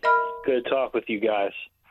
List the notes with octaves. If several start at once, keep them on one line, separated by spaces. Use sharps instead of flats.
A#4 D#5 E5 B5 F6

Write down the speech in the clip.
Good talk with you guys.